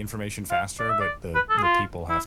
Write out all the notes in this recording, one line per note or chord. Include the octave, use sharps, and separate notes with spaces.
F5
D5
E5
D5
B4
A4
G#4
F4
E4